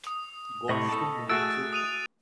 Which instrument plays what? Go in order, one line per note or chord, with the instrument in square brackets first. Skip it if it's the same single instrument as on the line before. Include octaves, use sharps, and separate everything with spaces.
[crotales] D#6
[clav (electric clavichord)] A2 C3 [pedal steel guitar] D#5 B5 C#6
[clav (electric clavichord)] A4 A5
[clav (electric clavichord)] A3 F#4 G#4 [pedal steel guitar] E6 [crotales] F#6 A6 D7
[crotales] D#6 D#7 F7